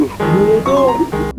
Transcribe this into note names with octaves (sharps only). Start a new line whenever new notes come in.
F2 D#3 G#3
C3 F#3 C#6
C6
A#5
D#3 G#3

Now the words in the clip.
dulu tuh